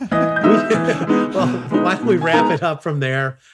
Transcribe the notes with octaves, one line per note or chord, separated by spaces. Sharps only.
E3 D#5 D#6
G6
G#3 B3 D#4 E5 E6
E3
G#3 B3 D#4
B2
G#3 B3 D#4
B2
G#5
G#3 B3 D#4 A#4 A#5